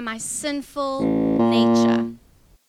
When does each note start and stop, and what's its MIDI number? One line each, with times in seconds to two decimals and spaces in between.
0.99 1.37 33
1.39 2.11 46